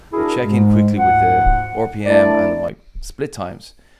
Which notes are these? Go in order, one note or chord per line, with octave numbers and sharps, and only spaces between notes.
D4 E4 F#4 G#4 A#4
G#2 G#3
D2 G#2 D#4 F4 F#5
A3 D4 E4 A#4 D5